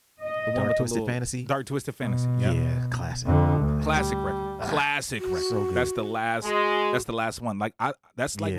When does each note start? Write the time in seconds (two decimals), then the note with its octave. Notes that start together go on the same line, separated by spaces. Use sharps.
0.22 D#5
2.01 B2
3.26 F2 D3
3.60 D2
3.96 G3
5.18 F#4
6.44 G#3 F#4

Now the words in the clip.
the Dark with the Twisted little- Fantasy? Dark Twisted Fantasy yeah, yeah, classic. Classic. classic record Ah, classic record so good. that's the last that's the last one like I that's like Yeah.